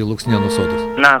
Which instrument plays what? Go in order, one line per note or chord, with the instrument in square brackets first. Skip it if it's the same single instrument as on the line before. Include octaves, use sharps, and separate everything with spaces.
[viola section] A3 A#4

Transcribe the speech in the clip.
į Luksnienų sodus? Na,